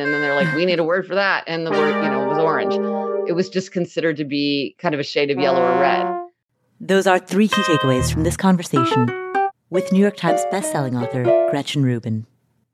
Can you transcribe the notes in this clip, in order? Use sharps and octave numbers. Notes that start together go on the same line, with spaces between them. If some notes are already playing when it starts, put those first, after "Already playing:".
C5
G#3 G4 A#4 D5
F#3 F4
C5 D#5
D#2 A#2
E4
A4
F#4
G4
C#5
F#4 G#4 D5 F5
D#4 D#5
G4 A4 C#5
F4 A#4 D5 E5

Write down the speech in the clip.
And then they're like, we need a word for that. And the word, you know, was orange. It was just considered to be kind of a shade of yellow or red. Those are three key takeaways from this conversation with New York Times bestselling author Gretchen Rubin.